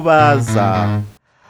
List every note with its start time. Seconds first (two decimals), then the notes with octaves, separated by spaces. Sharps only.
0.19 A#2
0.48 A2
0.75 G#2